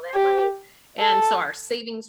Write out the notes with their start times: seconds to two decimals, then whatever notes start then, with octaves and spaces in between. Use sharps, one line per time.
0.14 G4
1.00 A4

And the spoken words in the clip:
that money. And so our savings